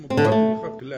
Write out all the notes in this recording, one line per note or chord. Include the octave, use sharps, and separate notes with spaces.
C4
D3
A2
A3